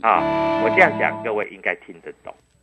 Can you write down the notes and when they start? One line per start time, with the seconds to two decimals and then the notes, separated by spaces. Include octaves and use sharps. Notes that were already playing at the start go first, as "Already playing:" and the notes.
0.15 D2 D3 F#3 D4 E4
0.53 A2 F3 G#3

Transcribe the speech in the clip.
啊，我这样讲，各位应该听得懂。